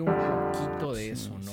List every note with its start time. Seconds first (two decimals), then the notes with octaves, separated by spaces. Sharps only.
0.07 F2 D3 G3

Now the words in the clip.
un poquito de Sí, eso, ¿no?